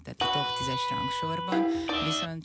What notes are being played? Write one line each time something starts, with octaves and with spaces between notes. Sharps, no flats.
F#4 B4
E4 G4 F5
D#4 D5 E5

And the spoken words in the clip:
tehát a top 10-es rangsorban, viszont